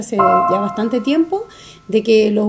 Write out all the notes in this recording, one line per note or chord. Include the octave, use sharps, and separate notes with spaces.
F5 C6 E6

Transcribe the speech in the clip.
hace ya bastante tiempo de que los